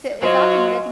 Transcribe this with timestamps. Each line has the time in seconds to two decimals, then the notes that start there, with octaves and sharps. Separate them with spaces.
0.22 F#3 F4 F#4 C5 D#5 G#5